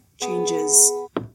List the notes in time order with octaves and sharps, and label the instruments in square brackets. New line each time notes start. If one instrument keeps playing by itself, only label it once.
[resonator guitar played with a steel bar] B3 [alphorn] G#4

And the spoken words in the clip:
changes